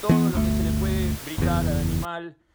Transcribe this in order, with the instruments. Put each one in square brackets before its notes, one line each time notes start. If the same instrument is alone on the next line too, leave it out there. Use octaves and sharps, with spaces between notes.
[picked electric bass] E3 B3
G1 D2 A3
F#1 E2